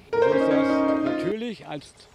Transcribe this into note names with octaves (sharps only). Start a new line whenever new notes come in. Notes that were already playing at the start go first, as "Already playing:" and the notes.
A#4
C5
C#4
D#4
C#4
D#4
D#4
F4